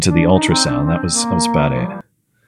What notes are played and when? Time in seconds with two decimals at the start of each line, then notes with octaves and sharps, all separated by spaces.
0.08 D4
0.34 D#4
0.50 C4
0.66 D4
0.84 C4
1.09 A#3
1.75 F3
1.84 G3